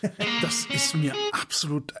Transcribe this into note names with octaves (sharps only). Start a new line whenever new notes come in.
G#3
A#3
C#4
G#4